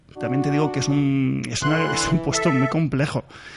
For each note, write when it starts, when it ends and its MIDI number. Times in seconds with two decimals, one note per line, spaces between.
0.17 1.06 62
0.17 1.06 66
1.62 2.11 50
1.62 2.45 52
1.62 2.11 84
1.62 2.11 90
2.33 2.71 69
2.33 2.71 76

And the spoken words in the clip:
También te digo que es un, es una, es un puesto muy complejo.